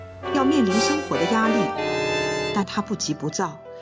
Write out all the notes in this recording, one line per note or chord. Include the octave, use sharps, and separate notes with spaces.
F#2 C3 F#3 F#4 G4 D5
A2 F3 C#4 G4
G3 C#4 E4 B4 D5 F#5
A#3 D4 D#4 G4
F#2 D3 D#4 G#4 A5